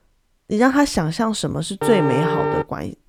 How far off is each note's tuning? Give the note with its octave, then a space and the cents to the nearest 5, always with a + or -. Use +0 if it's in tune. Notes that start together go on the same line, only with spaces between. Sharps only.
D3 +0 G4 +25 A#4 -40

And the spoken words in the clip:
你让她想象什么是最美好的关